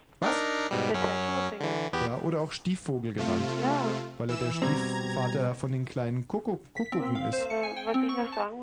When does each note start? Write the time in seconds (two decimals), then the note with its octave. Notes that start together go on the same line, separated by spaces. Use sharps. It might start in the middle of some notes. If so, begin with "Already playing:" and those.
0.23 D4 D#4 A#4
0.71 G#2 B2 G3
0.94 F#2 F#3 C#4
1.60 D3 E3
1.93 E2 B3 G4
3.18 C3 A3 F4
4.29 E3 E6 E7
4.62 B2 G3 C4 A#5 G#6
6.77 B6
6.92 C4
7.15 F5
7.33 C5
7.50 C#7
7.63 G#5
7.76 G5
7.94 C4
8.09 C#6
8.32 A5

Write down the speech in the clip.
Was? Der Teichrohrsänger. Ja, oder auch Stieffvogel genannt. Ja. Weil er der Stiefvater von den kleinen Kuckuck, Kuckucken ist. Äh, was ich noch sagen